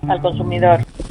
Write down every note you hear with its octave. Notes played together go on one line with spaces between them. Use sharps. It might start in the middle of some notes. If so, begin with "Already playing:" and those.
D3
D3
A2
A2
B2